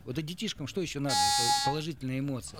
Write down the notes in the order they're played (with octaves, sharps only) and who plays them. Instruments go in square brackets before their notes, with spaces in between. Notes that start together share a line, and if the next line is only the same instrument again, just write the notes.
[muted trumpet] C#4 [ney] G#5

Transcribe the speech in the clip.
Вот а детишкам что еще надо? Это положительные эмоции.